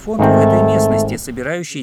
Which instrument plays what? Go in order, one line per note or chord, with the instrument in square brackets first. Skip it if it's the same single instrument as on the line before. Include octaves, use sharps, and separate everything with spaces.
[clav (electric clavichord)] G#2 D#3 C4 [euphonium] A3